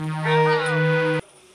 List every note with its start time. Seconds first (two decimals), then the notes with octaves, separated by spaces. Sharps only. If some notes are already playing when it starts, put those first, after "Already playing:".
Already playing: D#3
0.24 A#4
0.61 B4